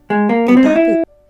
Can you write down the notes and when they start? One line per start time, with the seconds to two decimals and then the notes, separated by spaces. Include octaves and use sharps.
0.10 G#3
0.29 A#3
0.48 B3
0.57 C4
0.66 D#4
0.76 E4